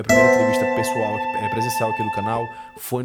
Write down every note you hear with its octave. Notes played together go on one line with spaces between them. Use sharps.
B3 C5 E5 A5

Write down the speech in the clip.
a primeira entrevista pessoal, é, presencial aqui do canal. Foi